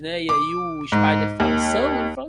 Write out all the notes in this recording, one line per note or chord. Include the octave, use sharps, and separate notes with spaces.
D6
G#2
D#2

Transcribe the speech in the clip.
né? E aí o Spider fala, são? Ele fala,